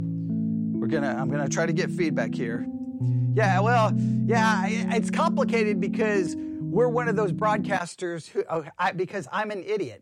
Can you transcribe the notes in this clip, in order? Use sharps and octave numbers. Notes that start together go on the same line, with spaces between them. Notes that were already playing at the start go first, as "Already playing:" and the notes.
Already playing: A2 E3 C#4
A3
E4
D#3
F#3
B3
C4
B2
F#3
A3
F#3
F#3
A3
C4
D#4
D#3
F#3
B3